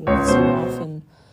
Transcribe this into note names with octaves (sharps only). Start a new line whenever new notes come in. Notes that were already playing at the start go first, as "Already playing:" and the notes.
C#2 C#5
B2 C5